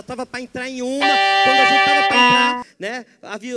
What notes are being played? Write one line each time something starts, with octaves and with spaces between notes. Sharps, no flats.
G4 D5
B3 F7